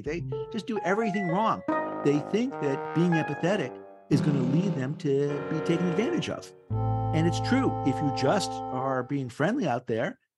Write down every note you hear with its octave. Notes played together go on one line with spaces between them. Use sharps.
G1
C3
A4
G#5
F5
B6
C#5
G#1 D#4 D#5
D#3
F#1 G#5
G2
E3 G3
F#2 B2 D3 A#4 C5
A1 A2 C4 A4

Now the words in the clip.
They just do everything wrong. They think that being empathetic is going to lead them to be taken advantage of. And it's true. If you just are being friendly out there